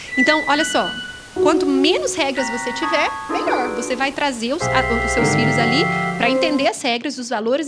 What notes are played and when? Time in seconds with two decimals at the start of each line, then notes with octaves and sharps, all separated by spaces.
0.10 B6
0.54 F#6
1.36 F#4
2.35 C4 A#5 F#6 A#6 B6
2.83 A5 C#6 D#6 G#6
3.29 D4 D#4 F4 G#4 A4
3.45 D4 F#4 B4 D7
4.60 B1 G4 G#4 C5 E5 F5
5.18 G#2 D3 D#3 A#4
5.60 F3 F#4
6.23 C4 C5